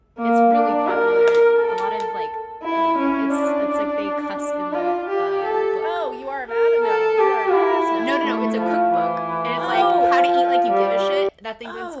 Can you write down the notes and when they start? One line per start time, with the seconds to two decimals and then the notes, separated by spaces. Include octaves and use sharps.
0.17 A#3
0.53 D4
0.88 A#4
1.59 A4
2.63 E4
2.98 C#4
3.33 D4
4.39 D4
4.73 F4
5.08 G4
5.44 A4
6.49 A#4
6.84 A4
7.19 G4
7.53 E4
8.24 A3
8.58 F3
8.94 E3
9.64 F3
10.69 G3